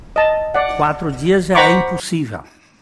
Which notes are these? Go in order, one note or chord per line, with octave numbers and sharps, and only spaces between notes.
D#5 A5
D5 F#5
C5 F#5 A#5 B5 C#6 D6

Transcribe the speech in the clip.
Quatro dias já é impossível